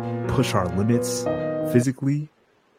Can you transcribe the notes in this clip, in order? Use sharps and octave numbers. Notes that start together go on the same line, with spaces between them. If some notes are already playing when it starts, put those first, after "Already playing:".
Already playing: A#2 B3
F#3
F#3
B3
D#3 D#5
D#3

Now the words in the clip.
push our limits physically,